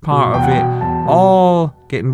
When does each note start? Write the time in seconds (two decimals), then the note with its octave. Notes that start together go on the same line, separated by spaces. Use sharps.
0.11 B2
0.34 E2 G5
0.43 F#5
0.52 G5
0.58 B2
0.81 E2 A5
1.06 B2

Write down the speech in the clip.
part of it, all getting